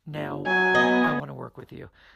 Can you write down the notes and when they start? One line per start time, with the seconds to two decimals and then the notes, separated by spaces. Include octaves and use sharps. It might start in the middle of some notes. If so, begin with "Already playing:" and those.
0.11 G1
0.46 F#3 G#5
0.75 B3 D#5